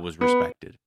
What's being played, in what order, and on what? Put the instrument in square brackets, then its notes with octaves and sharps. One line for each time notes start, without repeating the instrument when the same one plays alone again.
[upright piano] B3